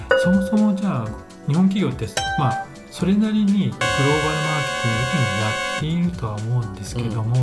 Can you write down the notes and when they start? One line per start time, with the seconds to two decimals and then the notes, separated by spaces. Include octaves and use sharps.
0.11 C5
2.17 G5
3.81 C5 C#5 F#5